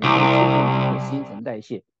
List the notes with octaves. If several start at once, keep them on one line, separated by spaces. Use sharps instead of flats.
C2